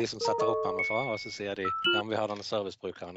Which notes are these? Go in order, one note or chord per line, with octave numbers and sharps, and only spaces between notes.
A#4 A#5
A4 D#5 C#6
C#7
E6
F4 F6 E7 F#7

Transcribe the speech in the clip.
de som setter opp MFA, og så sier de ja, men vi har denne servicebrukeren,